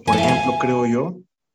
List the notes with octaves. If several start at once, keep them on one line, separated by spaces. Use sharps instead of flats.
G#5
A4
E5
F5
G#5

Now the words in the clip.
Por ejemplo, creo yo